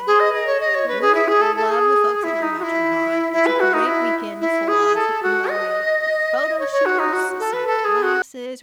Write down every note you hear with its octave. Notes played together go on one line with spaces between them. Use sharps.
G#4
D#5
D#5
C#5
D#5
C#5
B4
G#4
E4
G#4
A4
A4
G#4
E4
D#4
F#4
E4
E4
B4
F#4
D#4
E4
E4
G#4
A4
F#4
D#5
C#5
C#5
F#4
D#4
F#4
A4
B4
A4
G#4
F#4